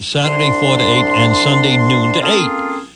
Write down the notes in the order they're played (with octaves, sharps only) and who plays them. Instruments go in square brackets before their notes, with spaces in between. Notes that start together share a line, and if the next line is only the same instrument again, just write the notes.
[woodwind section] C2 D4 D5 C6
A#3 C4 C#4 F4 G#4 A4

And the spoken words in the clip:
Saturday, 4 to 8. And Sunday, noon to 8.